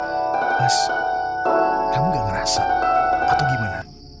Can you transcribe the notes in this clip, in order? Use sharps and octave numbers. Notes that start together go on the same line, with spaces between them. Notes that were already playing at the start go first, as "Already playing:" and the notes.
Already playing: A3 E4 B4 D5 E5 F#5
G5
F#5
G5
F#5
F#3 A3 C#4 E4 E5
G5
F#5
E5
F#5
F#5
G5
F#5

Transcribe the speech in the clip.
Mas, kamu gak ngerasa? Atau gimana?